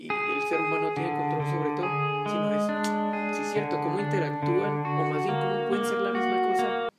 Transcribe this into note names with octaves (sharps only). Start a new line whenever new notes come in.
G#4
G#4
D3
D3
G#4
G#3
D4
G#4
D3
D4
D3
F#4
A#3
A#3
F#4
A#3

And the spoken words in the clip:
y el ser humano tiene control sobre todo, sino es, sí, cierto, cómo interactúan, o más bien cómo pueden ser la misma cosa,